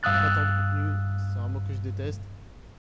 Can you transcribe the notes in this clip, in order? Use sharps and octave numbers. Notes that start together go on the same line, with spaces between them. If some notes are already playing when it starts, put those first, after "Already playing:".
G2 F5 D#6 E6 F#6 A6